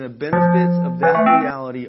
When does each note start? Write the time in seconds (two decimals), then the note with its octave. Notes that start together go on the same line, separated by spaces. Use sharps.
0.33 F3
1.03 E3
1.15 A3
1.26 C4